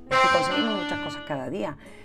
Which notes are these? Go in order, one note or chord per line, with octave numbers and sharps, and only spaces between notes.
C4
D4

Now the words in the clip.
Es que conseguimos muchas cosas cada día.